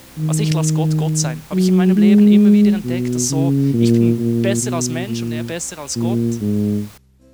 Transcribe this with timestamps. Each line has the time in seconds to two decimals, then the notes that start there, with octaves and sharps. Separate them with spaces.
0.18 D#3
1.52 F#3
1.96 G#3
2.85 B2
3.30 C#3
3.74 A#2
4.19 A#2
4.62 B2
5.07 A#2
5.96 A#2
6.41 G#2